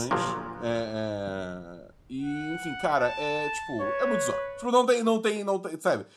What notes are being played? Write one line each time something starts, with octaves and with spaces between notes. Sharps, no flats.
G1 A#2 F3 F#3
F#5
A5
B4 C#5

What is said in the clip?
trans. É, é, E, enfim, cara, é tipo, é muito zoado. Tipo, não tem, não tem, não tem, sabe?